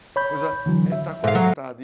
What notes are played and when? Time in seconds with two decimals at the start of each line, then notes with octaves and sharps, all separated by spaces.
0.16 C#5 B5 G6
0.66 D3 E3 F#3
0.92 E5
1.24 G#2 A4 E5 F5
1.35 F#3